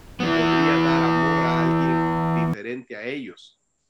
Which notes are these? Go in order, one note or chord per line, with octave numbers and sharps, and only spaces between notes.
E3 B3